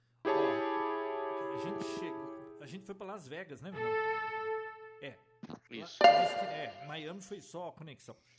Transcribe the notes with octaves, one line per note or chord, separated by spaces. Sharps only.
E4 G4 G#4 C#5 A5
A4
D5 F5